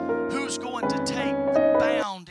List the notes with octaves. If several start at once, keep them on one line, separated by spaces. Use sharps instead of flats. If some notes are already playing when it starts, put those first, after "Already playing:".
Already playing: F#2 F3 A#3 C#4 D#4 F4 F5
A#4
F2 D#3 G#3 C#4 B4
C#4 C#5
C#5
D#4 D#5
B4 B5